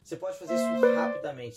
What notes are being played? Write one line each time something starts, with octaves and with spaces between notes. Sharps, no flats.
A#3 C5 E5
B4 D5